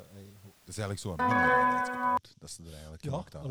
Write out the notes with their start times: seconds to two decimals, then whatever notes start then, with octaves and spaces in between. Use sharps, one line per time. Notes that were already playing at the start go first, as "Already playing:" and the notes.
1.19 B3
1.31 C#5
1.43 B3